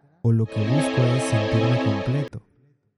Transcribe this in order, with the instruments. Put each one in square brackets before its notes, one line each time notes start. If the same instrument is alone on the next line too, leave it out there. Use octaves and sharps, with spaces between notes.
[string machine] C4 E4 A4 C#5 D#5 G#5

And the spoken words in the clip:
O lo que busco es sentirme completo.